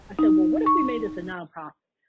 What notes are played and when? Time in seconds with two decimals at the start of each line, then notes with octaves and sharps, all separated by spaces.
0.19 D#4
0.66 C#6